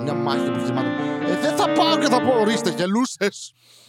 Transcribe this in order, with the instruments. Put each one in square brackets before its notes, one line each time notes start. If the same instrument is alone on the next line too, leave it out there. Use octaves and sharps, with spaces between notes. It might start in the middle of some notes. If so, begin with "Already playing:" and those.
Already playing: [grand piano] A#2
F3
[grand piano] A#2 [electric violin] C4
[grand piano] F3
[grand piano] C4 [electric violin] D4
[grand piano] D3
[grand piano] D3 [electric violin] D4
[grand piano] D3
[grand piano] D4 [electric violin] D#4
[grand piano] G#3
[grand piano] D3 [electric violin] D4
[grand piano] D3
A#3